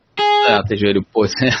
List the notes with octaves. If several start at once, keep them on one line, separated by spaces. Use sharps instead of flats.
G#4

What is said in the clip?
Ah, tem joelho, pô.